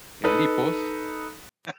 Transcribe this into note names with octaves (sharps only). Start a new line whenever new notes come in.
D#4 A4 B4